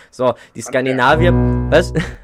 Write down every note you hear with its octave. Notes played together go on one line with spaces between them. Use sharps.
B1 B2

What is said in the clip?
So, die Skandinavier, was?